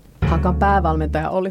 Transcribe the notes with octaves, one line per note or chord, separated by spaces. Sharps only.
D2 C#3 F3 F#3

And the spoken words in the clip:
Hakan päävalmentaja Olli